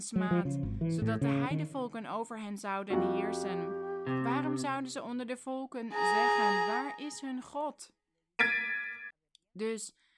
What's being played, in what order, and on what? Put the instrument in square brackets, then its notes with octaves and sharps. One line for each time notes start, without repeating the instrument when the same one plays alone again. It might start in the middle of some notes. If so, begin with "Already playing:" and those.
[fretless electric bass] F#3
F3
C#3
G#1
E3
A2
C#3
D#3
[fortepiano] F2 F#4 [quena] G4
[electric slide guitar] C3
[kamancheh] G#4 A#5
[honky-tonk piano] G#6 A6 B6 D7 D#7